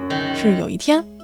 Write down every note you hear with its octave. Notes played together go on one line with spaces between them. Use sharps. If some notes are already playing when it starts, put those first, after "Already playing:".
Already playing: F#2
D#3